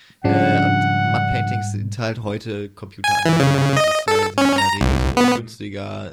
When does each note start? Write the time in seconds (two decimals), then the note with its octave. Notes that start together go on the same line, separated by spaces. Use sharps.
0.24 G#2 C#3 F3 G3 D4 F#5
3.04 G#5
3.25 E3
3.40 C#3
3.76 D#5
4.08 A4
4.38 C#4
4.58 A#5
4.81 C2
5.17 B3